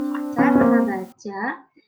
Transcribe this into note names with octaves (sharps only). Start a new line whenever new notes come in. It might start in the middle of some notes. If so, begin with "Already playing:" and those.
Already playing: C4 D4
B3 C#4
C#4
A#3 C4